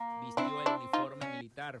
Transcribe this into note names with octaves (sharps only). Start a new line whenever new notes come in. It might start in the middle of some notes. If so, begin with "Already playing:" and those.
Already playing: A#3
C4 D4 E4
D4 E4
D#4 F4
C#4